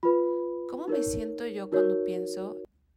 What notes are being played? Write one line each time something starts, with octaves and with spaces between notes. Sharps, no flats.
F4 B4 B5
D#4 A#4 C#5
D#4 F#4 A#4 C#5